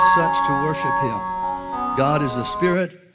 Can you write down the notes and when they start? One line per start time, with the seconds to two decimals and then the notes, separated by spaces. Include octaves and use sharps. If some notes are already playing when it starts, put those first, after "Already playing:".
Already playing: F#3 C#5
0.19 C#4
0.49 F#3
0.80 F#3
1.10 F#3
1.42 C#4
1.72 B3
2.03 G#3
2.33 G#3